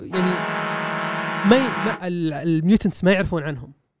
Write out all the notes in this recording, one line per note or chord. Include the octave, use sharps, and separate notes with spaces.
D#3 E3 F#3 G#3 A3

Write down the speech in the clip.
يعني ما, ي... ما ال- ال mutants ما يعرفون عنهم.